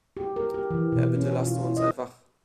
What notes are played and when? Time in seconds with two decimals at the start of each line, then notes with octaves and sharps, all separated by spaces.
0.17 G4
0.36 A#4
0.54 G4
0.70 E3
0.92 B2
1.16 C#4
1.43 F4
1.57 E4
1.77 D#5